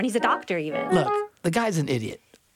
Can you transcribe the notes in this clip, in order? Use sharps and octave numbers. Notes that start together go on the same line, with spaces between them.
A#2 F#3 B3 D#4
E2 C#3 E3 A#3 C#4 C#5
F#4
G#4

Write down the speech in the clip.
And he's a doctor, even. Look, the guy's an idiot.